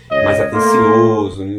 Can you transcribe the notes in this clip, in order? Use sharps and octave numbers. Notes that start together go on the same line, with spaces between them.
C#2 C#5 D#5
A3 A#3 C6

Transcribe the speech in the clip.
mais atencioso